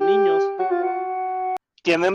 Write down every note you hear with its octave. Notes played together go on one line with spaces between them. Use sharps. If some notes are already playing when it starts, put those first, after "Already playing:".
G4
F#4
F4
F#4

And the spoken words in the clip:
niños tienen